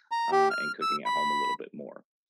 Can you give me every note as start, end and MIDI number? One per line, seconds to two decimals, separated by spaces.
0.11 0.30 82
0.32 0.49 67
0.51 0.72 89
0.81 0.96 88
1.06 1.54 83